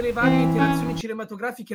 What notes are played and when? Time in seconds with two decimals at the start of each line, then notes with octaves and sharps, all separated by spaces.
0.22 E3 C4
0.59 C#4